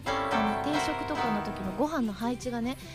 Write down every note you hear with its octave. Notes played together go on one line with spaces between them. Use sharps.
G3 A3 C4 C#4 E4 F5
C3 F#3 G3 G4 A4
E4 F#4 A#4 C5 E5
D#3 B3 D#4 E4